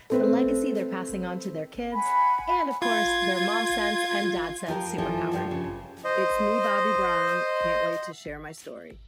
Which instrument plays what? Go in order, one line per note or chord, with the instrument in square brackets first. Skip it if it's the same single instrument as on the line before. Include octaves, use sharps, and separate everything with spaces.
[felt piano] A3 C4 B4
[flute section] F#5 G#5 B5
[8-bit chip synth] F4 G#6
[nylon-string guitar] F3 G4 A#4
E3 F3 A4
G2 F3 G4
C#3
[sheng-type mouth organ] C5 D#5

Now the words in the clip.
the legacy they're passing on to their kids, and of course, their mom sense and dad sense superpower. It's me, Bobbi Brown. Can't wait to share my story.